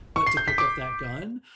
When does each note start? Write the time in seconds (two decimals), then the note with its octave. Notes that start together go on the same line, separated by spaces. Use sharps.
0.16 C#6
0.27 C7
0.37 G6
0.48 B6
0.58 D6